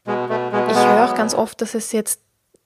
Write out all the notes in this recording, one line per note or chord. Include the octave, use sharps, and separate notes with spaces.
B2 G#3
B2 A3
B2 G#3
A3
B2 G#3 B3
F#3
B2